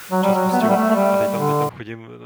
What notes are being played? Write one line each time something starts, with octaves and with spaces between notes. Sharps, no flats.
F#3
G3
F#3
B3
A3
G3
A3
A3
G3
D3